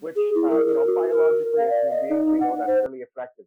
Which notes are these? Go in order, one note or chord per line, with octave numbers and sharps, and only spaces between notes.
G#4
E4
A#4
A#4
F#4
A#4
F5
D5
D#5
D#4
F#5
C5